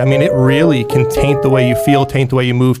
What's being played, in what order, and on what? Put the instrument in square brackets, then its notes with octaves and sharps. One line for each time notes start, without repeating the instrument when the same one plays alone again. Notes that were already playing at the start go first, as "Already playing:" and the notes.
Already playing: [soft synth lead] D5
[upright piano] C5
B4
A#4
G#4
A4
[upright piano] G#4 [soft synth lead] C#5
[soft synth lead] D5
D#5
E5
F5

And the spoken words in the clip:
I mean, it really can taint the way you feel, taint the way you move,